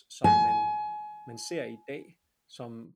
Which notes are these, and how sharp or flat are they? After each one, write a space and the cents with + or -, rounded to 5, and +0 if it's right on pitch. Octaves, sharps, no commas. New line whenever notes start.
G#5 +30